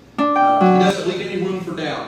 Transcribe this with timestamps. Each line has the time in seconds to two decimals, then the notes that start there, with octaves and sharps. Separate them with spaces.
0.18 D4
0.36 G5
0.61 F#3